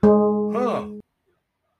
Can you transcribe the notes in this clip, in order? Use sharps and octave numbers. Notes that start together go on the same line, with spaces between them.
G#3